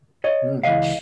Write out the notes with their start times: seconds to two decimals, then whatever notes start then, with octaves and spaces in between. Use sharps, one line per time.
0.24 C#5 D#5
0.63 C#2 C#3 E3 D#5 F5